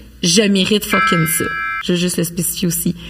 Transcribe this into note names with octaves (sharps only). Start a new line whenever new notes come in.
E6 G6 G#6 C7 D7